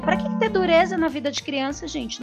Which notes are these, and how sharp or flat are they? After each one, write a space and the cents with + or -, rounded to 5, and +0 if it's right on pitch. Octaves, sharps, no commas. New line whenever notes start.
F#3 +0 A3 -10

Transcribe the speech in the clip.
Para que ter dureza na vida de criança, gente?